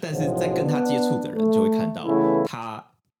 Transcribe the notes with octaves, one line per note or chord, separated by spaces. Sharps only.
A1 G#2 B2 F3 F#3 G#3
B3 D4
A3
C#3 E3 A3 B3 E4